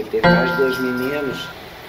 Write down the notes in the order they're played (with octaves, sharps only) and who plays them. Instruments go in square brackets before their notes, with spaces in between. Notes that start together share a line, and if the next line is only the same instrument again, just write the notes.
[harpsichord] F3 [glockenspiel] B5 F6 G6